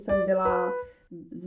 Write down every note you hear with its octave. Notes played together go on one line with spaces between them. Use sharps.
D5
B4